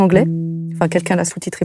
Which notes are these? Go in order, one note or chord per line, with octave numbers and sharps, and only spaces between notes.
E3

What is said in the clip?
anglais. Enfin, quelqu'un l'a sous-titrée